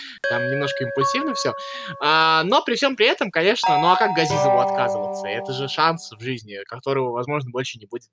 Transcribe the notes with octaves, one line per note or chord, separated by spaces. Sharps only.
C#5 G6 G#6
C#6
F#5 A#5
G3 G4